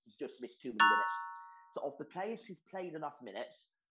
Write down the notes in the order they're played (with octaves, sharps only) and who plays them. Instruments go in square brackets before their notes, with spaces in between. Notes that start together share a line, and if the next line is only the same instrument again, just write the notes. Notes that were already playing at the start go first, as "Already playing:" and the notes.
[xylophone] A#5 C#6 E6 F#6 A6